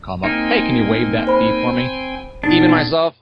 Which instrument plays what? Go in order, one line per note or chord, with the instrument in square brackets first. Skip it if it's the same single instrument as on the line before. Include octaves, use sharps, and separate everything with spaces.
[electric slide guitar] A#3 D#4 [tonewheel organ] C4 G5 G#5
[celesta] C5 B5
[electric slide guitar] B2 D4 [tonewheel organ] C4 G#4 [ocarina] D#4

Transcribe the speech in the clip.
call them up. Hey, can you waive that fee for me? Even myself,